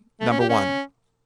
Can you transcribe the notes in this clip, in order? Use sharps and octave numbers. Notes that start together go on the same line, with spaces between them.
A3
C#4
G4
C#4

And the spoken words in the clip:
Number one,